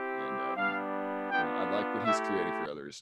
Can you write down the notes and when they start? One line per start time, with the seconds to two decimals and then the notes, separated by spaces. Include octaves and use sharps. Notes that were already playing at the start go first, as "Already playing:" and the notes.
Already playing: C4 E4 G4
0.57 G3 B3 D4 F5
1.31 B3 D4 F4 G5
2.05 A3 E4 G4 E5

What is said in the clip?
And um, you know, I like what he's creating for others.